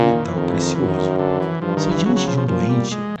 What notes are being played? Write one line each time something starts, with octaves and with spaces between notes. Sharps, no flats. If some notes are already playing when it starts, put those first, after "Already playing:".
Already playing: A#2
D#3
E3
F2 D#3
E3
D#3
F#2 E3
D#3
D3
E3
G2 F3
D#3
E3
C#3 F#3
F#3
F3
F3
A#2 F3
G3
G#3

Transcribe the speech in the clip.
metal precioso. Se diante de um doente